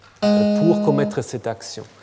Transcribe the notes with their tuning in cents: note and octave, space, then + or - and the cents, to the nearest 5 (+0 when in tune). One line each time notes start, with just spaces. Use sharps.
G#3 +0 F#5 +0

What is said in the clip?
euh, pour commettre cette action?